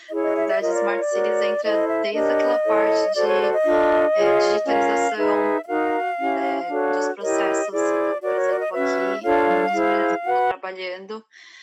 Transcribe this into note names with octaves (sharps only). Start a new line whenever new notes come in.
E4 G#4 C#5 D#5
D#5
E5
E5
F4 A#4 C#5 D#5
D5
C#5
D5
F#4 A#4 C#5
E4 A4 C5 D#5
E5
D4 G4 A#4 C#5 D#5
E4 A4 C#5
F#4 A4 C5 D5
C#5
D5
D#5
D4 F4 A4
F4 G#4 C#5
C#4 F4 A#4 F5
D#4 G#4 B4 E5
E5
D#4 F#4 A#4 F5
C#4 E4 G4
D4 F#4 A4 C#5
E4 G4 A#4 C#5 D#5
E4 G#4 C5 D5
F#4 A#4 C#5 D5
C#5
D5
D#5
C#4 F#4 B4 E5
D4 F4 A4 C#5 F5
E4 G#4 C5
F#4 B4 F#5